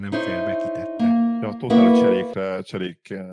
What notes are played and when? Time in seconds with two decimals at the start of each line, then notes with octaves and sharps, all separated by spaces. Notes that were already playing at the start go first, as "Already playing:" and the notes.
0.12 D#4 E4 C5 C#5
0.99 A#3
1.70 A#3 B3 E4 F#4 A#4 B4